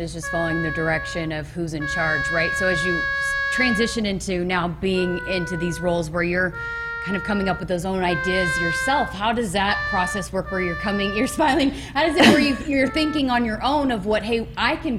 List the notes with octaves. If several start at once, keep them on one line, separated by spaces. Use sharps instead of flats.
C#5
C#5
B4
A#4
C5
D5
D5
C#5
A4